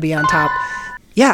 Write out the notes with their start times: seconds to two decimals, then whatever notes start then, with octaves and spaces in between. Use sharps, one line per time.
0.17 F#6
0.24 C6
0.31 A6
0.37 B5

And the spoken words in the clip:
be on top. yeah,